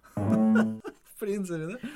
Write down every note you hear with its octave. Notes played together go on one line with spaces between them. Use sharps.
G#2
G2
A2